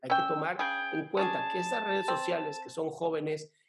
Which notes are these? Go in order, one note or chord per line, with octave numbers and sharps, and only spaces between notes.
C#4 G5 E6
C#3 G#4 G5
C#4 D4 G#4 A5
C4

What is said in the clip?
Hay que tomar en cuenta que estas redes sociales que son jóvenes,